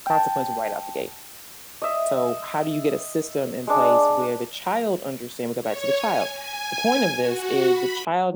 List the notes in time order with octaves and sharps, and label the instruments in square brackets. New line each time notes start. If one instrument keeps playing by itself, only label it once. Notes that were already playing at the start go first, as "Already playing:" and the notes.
[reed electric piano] G5 A5
[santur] D#5 E5
G#3 D4
[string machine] C#5
G#5
G#5
F#4
B5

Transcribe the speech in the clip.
consequence right out the gate so, how do you get a system in place where the child understand? We go back to the child. The point of this is the child